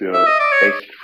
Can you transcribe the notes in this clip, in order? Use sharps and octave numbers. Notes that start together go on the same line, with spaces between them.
E5
D#5
D5
C#5